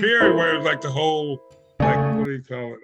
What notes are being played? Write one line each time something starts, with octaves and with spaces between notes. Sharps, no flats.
E4 A#4 C5
C#3 A3 D5 G#5